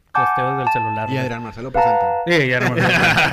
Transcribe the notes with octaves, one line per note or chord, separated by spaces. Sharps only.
F#5 G#5 A5 D6 G6
A5
B4 F5 F#5 A5 A#5